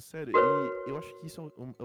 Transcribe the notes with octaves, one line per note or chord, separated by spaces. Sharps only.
F#4 A#4 B4 C#5